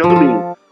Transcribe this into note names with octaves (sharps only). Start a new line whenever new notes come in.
F3
A4
F4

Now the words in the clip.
ao domingo,